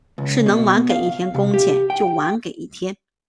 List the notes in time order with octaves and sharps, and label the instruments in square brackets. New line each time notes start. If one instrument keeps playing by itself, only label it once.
[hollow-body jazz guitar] C#2
B2
F5
C3
G4
G5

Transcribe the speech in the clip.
是能晚给一天工钱就晚给一天，